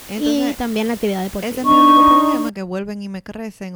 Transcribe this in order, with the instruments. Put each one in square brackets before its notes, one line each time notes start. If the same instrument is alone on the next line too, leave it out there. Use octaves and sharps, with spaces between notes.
[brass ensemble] D4 D#4 [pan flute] C#6